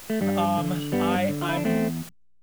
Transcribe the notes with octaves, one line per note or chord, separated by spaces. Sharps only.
A3
G2 G3
D3
G2 G3 B3
D3
F4
E4
D4
E2 A3 C4